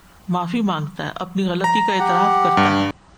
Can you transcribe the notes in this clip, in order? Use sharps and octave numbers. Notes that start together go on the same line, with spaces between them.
A#5
G4 F#5
G2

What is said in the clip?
معافی مانگتا ہے، اپنی غلطی کا اعتراف کرتا ہے،